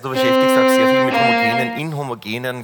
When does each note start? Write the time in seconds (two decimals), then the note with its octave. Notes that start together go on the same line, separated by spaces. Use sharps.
0.14 C4
1.10 A#3